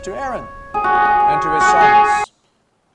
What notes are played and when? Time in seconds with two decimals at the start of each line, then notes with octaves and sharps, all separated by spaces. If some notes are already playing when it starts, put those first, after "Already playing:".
Already playing: C#5
0.74 G#4
0.84 F#4
0.95 G#4
1.05 G#4
1.60 F#4
1.66 G#4
1.81 G#4